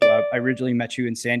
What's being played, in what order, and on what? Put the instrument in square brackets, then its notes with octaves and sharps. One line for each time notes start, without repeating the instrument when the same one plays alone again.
[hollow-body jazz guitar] D5